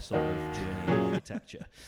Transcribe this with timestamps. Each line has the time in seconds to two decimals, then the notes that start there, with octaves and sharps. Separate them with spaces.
0.12 D#2 D#3 A#3 D#4 F#4
0.87 A#2 F#3 C#4 G#4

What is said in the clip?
sort of journey in architecture,